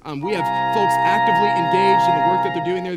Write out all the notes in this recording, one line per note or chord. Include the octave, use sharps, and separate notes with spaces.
C2 F5 G#5 A#5